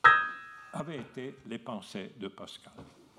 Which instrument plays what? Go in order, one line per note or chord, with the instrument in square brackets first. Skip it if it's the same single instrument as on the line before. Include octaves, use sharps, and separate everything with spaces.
[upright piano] D#6 E6 G6 G#6 A#6